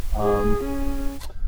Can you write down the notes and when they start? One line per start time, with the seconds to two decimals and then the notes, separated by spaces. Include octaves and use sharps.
0.23 G#4
0.64 C#4